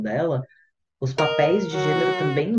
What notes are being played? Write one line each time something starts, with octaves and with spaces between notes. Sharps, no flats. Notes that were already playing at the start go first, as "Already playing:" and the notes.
A#4 D#5
F#3 F#4